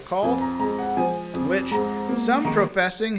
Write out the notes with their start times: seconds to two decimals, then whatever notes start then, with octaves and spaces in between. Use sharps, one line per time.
0.23 F2 G#5
0.41 A#5
0.59 G#3 A#5
0.79 F#5
0.97 F3 G#5
1.34 F2
1.71 G#2 A#5
2.09 A#3
2.45 D#3 A#5